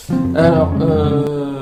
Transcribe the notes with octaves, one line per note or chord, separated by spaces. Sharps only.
C#3 F3 C4
F#2
C#3 F3 C4
F2
C#3 G#3 C#4
F2
C#3 G#3 C#4